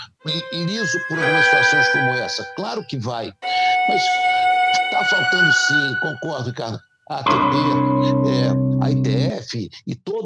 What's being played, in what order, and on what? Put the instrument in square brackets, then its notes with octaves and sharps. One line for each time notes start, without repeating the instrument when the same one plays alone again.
[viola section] C5
[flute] G#6
[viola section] B4 G5
[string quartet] F#5
[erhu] F#6
[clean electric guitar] C2 D4 C#5 B5 C6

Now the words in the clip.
liso por algumas situações como essa. Claro que vai. Mas está faltando sim, concordo, Ricardo. A ATP, é, a ITF e